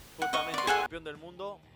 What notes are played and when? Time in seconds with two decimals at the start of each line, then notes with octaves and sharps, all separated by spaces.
0.22 F#5
0.33 D#5 C#6
0.54 D5 C6
0.67 G#4 A4 F#5 G#5